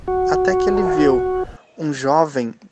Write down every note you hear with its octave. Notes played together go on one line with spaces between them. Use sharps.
F#4